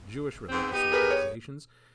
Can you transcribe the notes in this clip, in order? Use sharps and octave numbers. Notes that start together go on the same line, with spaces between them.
G#2 B3 C4
B3 D#4 G4
G#4 A#4 B4
C#5